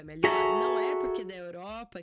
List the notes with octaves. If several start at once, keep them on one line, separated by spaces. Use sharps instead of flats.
F#4 G#4 A4 E5 A#5